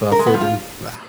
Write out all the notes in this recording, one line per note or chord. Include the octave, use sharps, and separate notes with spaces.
A#4
G#3
B3
F3
F4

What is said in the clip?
war für den.